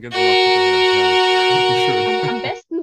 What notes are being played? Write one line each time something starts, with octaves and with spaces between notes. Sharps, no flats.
F#4 A#4